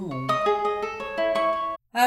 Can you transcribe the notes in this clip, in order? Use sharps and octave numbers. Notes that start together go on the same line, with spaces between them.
C#5
D#5 D#6
G#4
D#5
A4
C#5
E4
E4 C#6
C#5